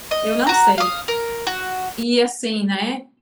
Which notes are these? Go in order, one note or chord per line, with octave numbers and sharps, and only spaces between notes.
D#5
F#4 A#5
F5 D#6
A#4
F#4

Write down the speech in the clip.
eu não sei. E assim, né?